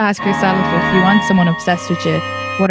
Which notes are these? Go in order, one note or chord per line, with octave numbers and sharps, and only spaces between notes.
D#2 C#3 G#3 A#5 C#6
G2 G3 C4 C6 D#6